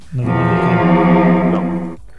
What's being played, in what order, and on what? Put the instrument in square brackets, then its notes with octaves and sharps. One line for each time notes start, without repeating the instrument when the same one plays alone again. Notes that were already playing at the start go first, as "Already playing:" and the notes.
[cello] E2 F3